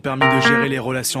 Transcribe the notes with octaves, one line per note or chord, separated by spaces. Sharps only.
C3 A#4
A#3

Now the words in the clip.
permis de gérer les relations